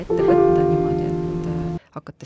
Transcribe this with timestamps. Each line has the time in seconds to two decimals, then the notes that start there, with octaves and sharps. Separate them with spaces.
0.09 F3 A4
0.19 G4
0.28 D3 F4
0.38 G4
0.49 E2
0.69 D3
0.88 E2
1.08 E2
1.27 F3
1.47 E2